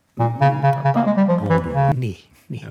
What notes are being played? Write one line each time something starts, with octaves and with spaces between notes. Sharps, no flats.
A#2
C#3
C#3
C#3
A#3
G#3
G3
F3
E3
C#3